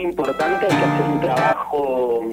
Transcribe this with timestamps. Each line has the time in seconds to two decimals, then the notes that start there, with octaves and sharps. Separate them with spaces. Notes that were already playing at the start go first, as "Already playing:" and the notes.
0.24 E5
0.40 G4 C5
0.69 A#2 D3 F3 D4 D#4 G#4
1.36 E3 D4 G4 A4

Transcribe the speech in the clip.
importante, hay que hacer un trabajo